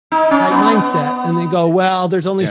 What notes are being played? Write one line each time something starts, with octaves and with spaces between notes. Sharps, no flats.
D#4
C#4
B3